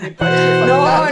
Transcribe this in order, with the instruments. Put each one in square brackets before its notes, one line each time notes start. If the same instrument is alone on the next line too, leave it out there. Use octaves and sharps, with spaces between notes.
[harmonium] B2 [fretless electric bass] E3 [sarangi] C5 [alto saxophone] F#5